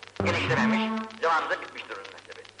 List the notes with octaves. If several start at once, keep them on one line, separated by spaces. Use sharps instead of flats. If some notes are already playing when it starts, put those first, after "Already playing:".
G2
A#2
F#2
C3
A3